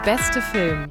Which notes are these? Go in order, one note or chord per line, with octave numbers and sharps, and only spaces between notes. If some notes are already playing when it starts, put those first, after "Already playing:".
Already playing: A2 E3 A3
E4
D#4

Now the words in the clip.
beste Film